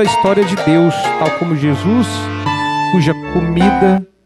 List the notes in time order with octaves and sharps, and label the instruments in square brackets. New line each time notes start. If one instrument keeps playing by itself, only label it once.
[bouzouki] A3 A#3 A#5
A#3 F4
D#4 B4
A#4 D5 E5 G5
A#3 F4 G#4
C#4 D#4 D5
[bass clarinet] G2 [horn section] F3 A3
[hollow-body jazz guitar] D3 [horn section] A5 [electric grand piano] B5
[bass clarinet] C#2 [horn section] A4 C#5 A5
[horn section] G#3 [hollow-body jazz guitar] C4 [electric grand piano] F#5 G5 B5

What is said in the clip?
a história de Deus, tal como Jesus, cuja comida